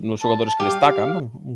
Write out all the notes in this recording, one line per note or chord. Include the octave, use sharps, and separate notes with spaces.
A5
G4 F5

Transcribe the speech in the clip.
nos xogadores que destacan, non?